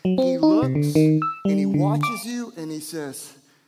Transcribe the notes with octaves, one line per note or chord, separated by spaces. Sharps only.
F#3
C4
D#4
C3
D3
D#3
E6
G3
D3
D6